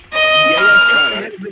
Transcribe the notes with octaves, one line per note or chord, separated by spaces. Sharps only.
D#5
F6